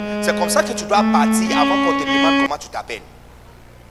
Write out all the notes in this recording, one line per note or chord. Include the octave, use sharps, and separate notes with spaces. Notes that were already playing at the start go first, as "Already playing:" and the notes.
Already playing: G#3
A3
C#4
C#4